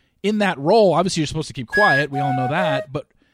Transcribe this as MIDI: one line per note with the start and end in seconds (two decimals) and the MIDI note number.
1.73 1.99 92
2.14 2.49 78
2.57 2.79 75